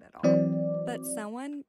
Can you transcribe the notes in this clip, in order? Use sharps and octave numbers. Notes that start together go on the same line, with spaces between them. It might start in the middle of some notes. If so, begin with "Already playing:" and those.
E3 F#3 C4 D5